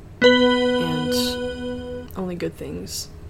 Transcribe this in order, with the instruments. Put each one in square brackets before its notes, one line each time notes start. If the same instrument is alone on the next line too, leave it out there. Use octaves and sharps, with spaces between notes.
[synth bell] B3 B4 G7